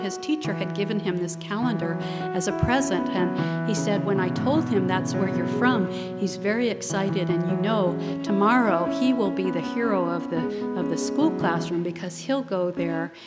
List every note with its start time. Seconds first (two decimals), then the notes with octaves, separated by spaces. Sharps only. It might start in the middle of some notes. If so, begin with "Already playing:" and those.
Already playing: F#4
0.44 E3
1.62 E3
1.81 F#3
2.01 F#4
2.20 F#4
2.50 E4
2.79 C#4
2.98 B3
3.18 F#3
3.38 E3
3.77 C#3
3.96 C#3
4.16 B2
4.35 G#2
4.55 B2
4.75 C#3
4.95 E3
5.14 F#3
5.34 B3
5.53 G#3
5.72 F#3
6.90 E3
7.09 E3
7.29 E3
7.49 F#3
7.69 G#3
7.87 C#4
8.08 C#4
8.26 E4
8.67 E4
8.86 C#4
9.05 C#4
9.25 C#4
9.44 B3
9.63 B3
9.83 C#4
10.36 B3
10.42 G#3
10.61 B3
10.81 C#4
11.01 G#3
11.21 F#3
11.40 E3
12.77 C#4